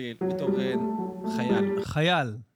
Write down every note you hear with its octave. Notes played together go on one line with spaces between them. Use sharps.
F#3
G3
A3
F#3
A3
G3